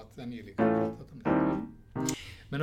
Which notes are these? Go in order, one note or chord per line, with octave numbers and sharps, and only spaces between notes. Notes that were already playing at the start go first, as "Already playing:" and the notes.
A2 E3 A3 C#4 F4
D#2 D#3 G3 C4 E4
C3 D#3